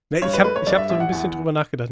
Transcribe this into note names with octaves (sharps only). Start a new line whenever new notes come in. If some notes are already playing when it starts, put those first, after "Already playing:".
G2 C#5
B4
A3 B4
C#5
G2 D5
E5
A1 E5
F#5
E2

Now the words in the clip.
Ne, ich habe ich hab so ein bisschen drüber nachgedacht.